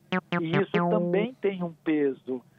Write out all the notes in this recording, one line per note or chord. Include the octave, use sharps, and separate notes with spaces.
F#3
F3
D3
F3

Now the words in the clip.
E isso também tem um peso.